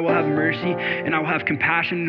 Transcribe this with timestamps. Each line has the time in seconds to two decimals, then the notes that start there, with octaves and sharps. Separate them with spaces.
0.08 A#2 D4 G4
0.36 A#2
0.62 F3
0.89 F3